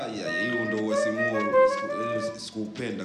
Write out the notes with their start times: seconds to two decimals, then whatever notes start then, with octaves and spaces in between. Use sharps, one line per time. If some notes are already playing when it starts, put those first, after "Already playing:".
0.24 D#5
0.90 C#5
0.97 D5
1.16 D#5
1.33 C#5
1.52 C5
1.69 C#5
1.87 D5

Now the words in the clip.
ya, ya, hiyo ndo siku- eh, sikuupenda